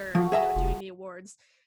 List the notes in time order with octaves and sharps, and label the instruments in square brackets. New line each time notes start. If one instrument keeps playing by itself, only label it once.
[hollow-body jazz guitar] F3 [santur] A3 F#4
[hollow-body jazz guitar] G#4 E5 A#5
[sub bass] F1 [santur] F3